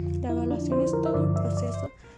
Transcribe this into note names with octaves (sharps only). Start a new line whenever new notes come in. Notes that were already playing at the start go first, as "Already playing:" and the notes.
Already playing: F2 D3 F3 F4
E4
D4
C5
A#4
E5
G2 D3 F3 D5
E5
D5